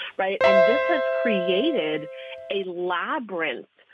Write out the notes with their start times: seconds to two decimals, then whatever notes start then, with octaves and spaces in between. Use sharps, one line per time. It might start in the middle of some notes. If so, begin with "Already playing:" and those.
0.41 C5 E5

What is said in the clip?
right? And this has created a labyrinth